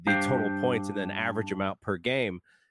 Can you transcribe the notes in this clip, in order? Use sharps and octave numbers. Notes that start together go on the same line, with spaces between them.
G2 D4 G4 C5 F5 G5